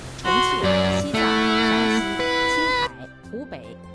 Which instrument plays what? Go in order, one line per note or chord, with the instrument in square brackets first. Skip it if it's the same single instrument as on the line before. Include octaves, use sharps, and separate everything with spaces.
[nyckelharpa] F#4 C6
[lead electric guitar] F#2 [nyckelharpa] D5
[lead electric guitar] A3 [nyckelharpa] E4 F#5
[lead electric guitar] B4